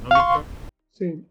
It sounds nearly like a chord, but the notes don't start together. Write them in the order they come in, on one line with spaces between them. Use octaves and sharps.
F5 C#6 C6